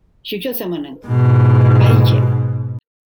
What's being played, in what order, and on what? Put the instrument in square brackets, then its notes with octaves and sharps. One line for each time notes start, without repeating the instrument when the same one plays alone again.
[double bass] G#2 B2